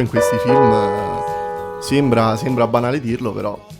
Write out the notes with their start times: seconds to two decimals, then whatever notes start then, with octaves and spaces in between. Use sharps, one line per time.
0.16 B4 D5
0.48 G#4 B4